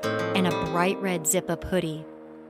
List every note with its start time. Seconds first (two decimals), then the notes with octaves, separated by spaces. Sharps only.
0.03 A2 C4
0.19 F3
0.35 F3
0.51 G3
0.66 G3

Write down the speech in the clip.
and a bright red zip up hoodie.